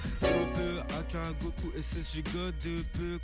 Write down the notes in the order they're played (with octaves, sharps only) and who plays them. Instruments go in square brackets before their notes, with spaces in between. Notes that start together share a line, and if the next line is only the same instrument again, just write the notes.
[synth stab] E2 B2 C#4 C#5 D5 D7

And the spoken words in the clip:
DOP, AK, Goku, SSG God, DEP.